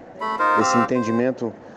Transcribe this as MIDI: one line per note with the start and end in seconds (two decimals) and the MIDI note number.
0.21 0.36 57
0.21 0.36 83
0.39 0.59 63
0.39 0.59 65
0.39 0.59 70
0.39 0.59 72
0.60 0.85 60
0.60 0.85 67
0.60 0.85 77
0.60 0.85 88
0.94 1.19 72